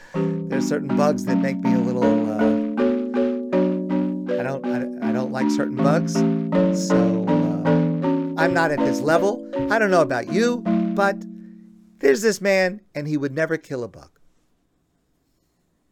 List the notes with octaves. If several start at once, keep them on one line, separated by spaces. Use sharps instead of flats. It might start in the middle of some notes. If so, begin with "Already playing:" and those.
E3 G3 C#4 G4 B4
G3 B3 D4 F#4
G3 B3 D4 F#4
F#3 A3 C#4
F#3 A3 C#4
A3 D4 A4 C#5
A3 D4 A4 C#5
B3 F#4 A4 C#5
B3 F#4 A4 C#5
F#3 B3 D4 F#4 C#5
F#3 B3 D4 F#4 C#5
B3 F#4 B4 D5
B3 F#4 B4 D5
A3 D4 F#4
A3 D4 F#4
E3 A3 C#4 G4
E3 A3 C#4 G4
F#3 C#4 E4 A4 C#5
F#3 C#4 E4 A4 C#5
E3 B3 D4 A4 D5
E3 B3 D4 A4 D5
C#4 F#4 C#5
C#4 F#4 C#5
A3 C#4 E4 B4 D5
A3 C#4 E4 B4 D5
C#4 F#4 C#5
C#4 F#4 C#5
F#3 A3 E4
F#3 A3 E4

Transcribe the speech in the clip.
There's certain bugs that make me a little. Uh, I don't. I, I don't like certain bugs, so uh, I'm not at this level. I don't know about you, but there's this man, and he would never kill a bug.